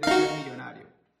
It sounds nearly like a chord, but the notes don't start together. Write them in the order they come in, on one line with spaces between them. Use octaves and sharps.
F5 D#4 F#4